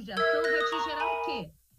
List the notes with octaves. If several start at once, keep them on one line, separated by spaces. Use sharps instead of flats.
A#4 E5 E6 G#6
F#6 A#6
D#6
A#5 C#6
A#4 E5 G#5 B5